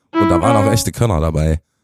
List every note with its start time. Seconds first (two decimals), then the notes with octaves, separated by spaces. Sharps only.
0.14 E4
0.43 C#4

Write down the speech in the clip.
und da waren auch echte Könner dabei.